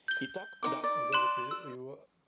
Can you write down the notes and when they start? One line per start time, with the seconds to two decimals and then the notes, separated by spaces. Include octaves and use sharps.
0.08 G6 G7
0.63 D#4 C#5 D6
0.84 D5
1.13 C6 F#6 E7
1.51 E6